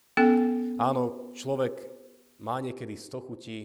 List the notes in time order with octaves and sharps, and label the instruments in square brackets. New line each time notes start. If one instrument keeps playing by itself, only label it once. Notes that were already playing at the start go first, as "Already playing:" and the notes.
[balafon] B3 C#4 A4 G5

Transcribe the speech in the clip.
Áno, človek má niekedy sto